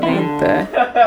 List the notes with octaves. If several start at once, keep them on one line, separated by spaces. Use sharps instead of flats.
E4
C3
G3
D3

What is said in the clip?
Det är inte